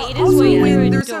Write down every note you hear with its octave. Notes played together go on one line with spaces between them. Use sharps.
B2
F#4
D4
B3 G#4
F#3
B2